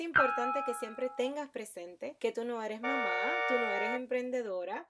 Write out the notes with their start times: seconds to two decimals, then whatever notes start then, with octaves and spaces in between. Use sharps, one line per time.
0.16 G#5 E6 F6 G6
2.84 A#4 D5 F#5 A#5 D6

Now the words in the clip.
importante que siempre tengas presente que tú no eres mamá, tú no eres emprendedora,